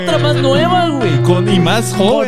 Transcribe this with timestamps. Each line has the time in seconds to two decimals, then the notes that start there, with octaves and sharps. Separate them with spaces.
0.10 B2 F4
0.56 F#3 B3 E4
1.01 B2 F4
1.48 F#3 B3 F#4
1.94 G#3 F#4